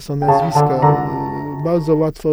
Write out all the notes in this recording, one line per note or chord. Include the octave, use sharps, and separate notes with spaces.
G5
C#3 A5
D3 A5
D3 A#5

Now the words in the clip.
są nazwiska, y, bardzo łatwo